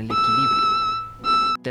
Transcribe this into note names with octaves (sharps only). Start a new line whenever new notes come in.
E6
E6